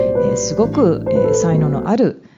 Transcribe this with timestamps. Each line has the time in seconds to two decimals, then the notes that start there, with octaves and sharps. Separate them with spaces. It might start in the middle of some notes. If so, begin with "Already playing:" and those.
Already playing: B1 A2 G3 B3 F4 C5 D5
0.15 B4
0.60 A1 A2 E3 G3 D4
1.06 C5
1.15 B4
1.24 A4
1.32 B4
1.51 B1 B2 A3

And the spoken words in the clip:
えすごく、え才能のある